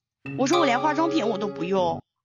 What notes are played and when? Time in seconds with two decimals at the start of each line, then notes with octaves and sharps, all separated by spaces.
0.25 C#3 E7
0.53 C#4 G#4 G5 D6 D#6
1.77 G1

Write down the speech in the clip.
我说我连化妆品我都不用，